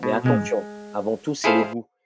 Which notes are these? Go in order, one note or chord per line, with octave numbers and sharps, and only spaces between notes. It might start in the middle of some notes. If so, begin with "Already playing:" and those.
B2
G#3
E4 G#4 A4 C5 F5